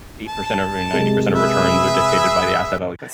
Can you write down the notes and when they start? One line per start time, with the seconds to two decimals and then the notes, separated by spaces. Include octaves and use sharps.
0.28 A5
0.93 C3 G#3 A#4
1.35 G#4 B4 E5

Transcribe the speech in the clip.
or 90% of returns are dictated by the asset allocation.